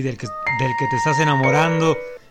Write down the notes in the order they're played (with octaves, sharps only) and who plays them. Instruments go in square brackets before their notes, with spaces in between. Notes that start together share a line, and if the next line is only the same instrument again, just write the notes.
[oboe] D#5
[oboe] A#5 [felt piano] C7
[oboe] A#4 [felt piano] B4 D5 C#7